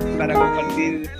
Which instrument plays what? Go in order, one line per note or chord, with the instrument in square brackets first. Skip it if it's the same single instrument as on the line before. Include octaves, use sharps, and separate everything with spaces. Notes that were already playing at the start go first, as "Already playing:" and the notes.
Already playing: [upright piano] E2 G#3 B3
D#3
[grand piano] G#4
[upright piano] D#4 [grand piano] A#4
[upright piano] F#2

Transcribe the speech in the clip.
para compartir.